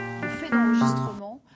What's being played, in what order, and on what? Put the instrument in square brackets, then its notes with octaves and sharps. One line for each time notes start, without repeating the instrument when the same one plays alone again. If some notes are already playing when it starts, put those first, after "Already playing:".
Already playing: [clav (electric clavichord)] A#2 G4
D4
A#3
C3